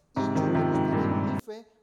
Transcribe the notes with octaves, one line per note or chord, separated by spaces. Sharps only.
G#2 C3
C3 D#3
F3
C3 D#3
G#2
G2 A#2
G#2